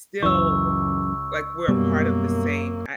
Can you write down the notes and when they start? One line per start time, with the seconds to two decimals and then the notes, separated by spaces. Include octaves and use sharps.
0.23 C#2 F#2 E3 C#6 E6
1.68 F#2 B2 G3 A#3 B3